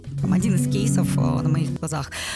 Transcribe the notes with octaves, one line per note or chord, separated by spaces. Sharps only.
C#3
F#3
C#3
B3
C#3
F#3
C#3
B3
C#3
F3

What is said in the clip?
там, один из кейсов на моих глазах.